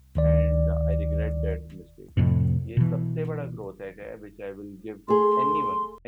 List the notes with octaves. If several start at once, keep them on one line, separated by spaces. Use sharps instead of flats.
D2 D#3 D5
F2 A2 C3
B2 E3
A3 G#4 C6